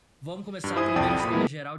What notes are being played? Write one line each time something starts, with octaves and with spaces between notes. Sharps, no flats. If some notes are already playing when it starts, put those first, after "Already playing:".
G2
E4 C5 G#5 D#6
C2 F2 D5 G5 A5 D#6
A#2 B5
F#3 G#3 A#3 B3 E4